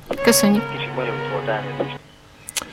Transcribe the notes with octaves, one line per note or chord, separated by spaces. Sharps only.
C#3 G#3 B3 C#5
A#4
A#4
G#4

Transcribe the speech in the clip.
Köszönjük. Kicsit bonyolult volt, elnézést.